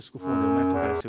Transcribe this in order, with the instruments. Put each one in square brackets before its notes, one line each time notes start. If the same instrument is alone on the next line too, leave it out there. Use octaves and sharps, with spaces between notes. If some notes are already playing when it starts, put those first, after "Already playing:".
[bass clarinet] F#2
E2